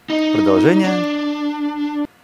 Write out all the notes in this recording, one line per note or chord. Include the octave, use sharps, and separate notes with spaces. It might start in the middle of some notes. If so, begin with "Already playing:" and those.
D#4
D4